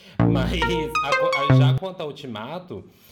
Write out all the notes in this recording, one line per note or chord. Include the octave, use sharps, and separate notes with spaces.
A#1
A#4
D#6
C5
C#6
C3